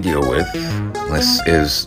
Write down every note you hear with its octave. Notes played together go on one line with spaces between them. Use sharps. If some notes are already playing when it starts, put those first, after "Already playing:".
A5
C#5
F#5
E3
G#2
G#4
B3
F5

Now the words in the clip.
deal with. This is